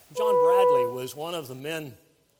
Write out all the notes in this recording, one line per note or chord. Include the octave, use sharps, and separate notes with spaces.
B4